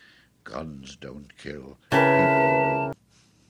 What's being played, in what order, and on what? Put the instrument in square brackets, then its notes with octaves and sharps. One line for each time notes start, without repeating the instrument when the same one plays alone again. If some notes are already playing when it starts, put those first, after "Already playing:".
[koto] C#3 [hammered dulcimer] E3 C4 A#4 [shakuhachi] B4 [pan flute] A5